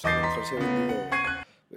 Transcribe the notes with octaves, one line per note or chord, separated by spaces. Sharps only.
E2 D#5 D6 G6 A6 C7
A#5 C6 B6
C#3 B3
F#5
F#5 C#6 G#6 C7 D#7
F#6 G#6